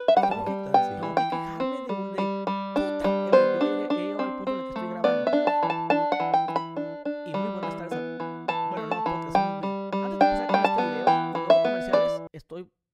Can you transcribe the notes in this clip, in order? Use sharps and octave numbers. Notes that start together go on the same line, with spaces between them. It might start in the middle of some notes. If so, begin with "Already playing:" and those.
Already playing: B4
E5
G3 F#5
G5
A5
G3
B3 G5
E3
G5
E3
C4
G3
G3
G3
D4
G3
B3 C5
D4
D4
C4
C4
A3
B3 D5
E5
D4
A5
E3
A5
D4 A5
F#5
E3
G5
E3
B5
D4
D4
G3
E3
B3
E3
E3 A5
A3
A5
E3
G3 G5
G3
G3
D4 G5
G3 G5
A5
B3
E3 G5
E3
E5
B3
E3 D5